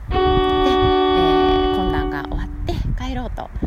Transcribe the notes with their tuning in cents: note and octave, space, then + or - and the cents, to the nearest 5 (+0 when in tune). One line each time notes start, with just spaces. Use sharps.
D4 +0 F#4 +20